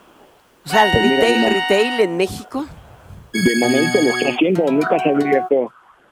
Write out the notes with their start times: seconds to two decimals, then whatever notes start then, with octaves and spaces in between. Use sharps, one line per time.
0.70 F#5 A#5
3.33 G#6 C#7
3.63 B2
4.55 F3
4.67 E4
4.81 F#4
4.99 G5
5.20 F#4
5.33 C#5